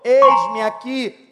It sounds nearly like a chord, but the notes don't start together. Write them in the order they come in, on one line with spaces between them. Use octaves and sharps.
C#6 C6 G#5 A#5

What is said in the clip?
eis-me aqui,